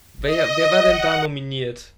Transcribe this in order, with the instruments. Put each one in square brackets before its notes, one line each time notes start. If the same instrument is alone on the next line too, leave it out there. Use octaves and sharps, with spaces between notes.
[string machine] D#5
F#5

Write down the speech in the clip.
Wer, wer war denn da nominiert?